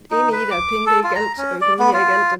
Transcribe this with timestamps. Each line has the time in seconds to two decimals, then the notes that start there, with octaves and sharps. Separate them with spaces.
0.11 D#4
0.32 B4
0.51 D6
0.86 A4
1.04 F4
1.15 A#5
1.38 C#4
1.61 D5
1.79 B3
1.94 F4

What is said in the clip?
enig i dig, at penge det er ikke alt, og økonomi er ikke alt, og